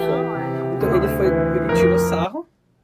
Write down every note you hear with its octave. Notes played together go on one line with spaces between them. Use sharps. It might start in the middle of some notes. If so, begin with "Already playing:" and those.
Already playing: E3 G4
C3
D2
E3
F2 A#4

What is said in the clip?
sim, foi. Não, é, não, não Então ele foi. foi, ele tirou sarro,